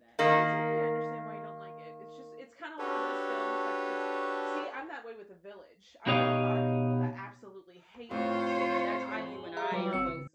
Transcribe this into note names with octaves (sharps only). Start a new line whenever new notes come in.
D#3 A#3
D4 F#4 G4 A4 B4 C#5
B2 D#4 G4 C#5 D#5 F5
F2 A2 F4 C5 C#5
G#4 E5 F5 A#5
F#3 G3 F4 F#4 B4 C#5
G1 C4 E6 C#7
C#3